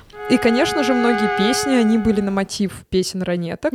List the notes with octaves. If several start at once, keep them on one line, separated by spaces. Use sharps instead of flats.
G#4 F#5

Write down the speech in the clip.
И, конечно же, многие песни, они были на мотив песен ранеток.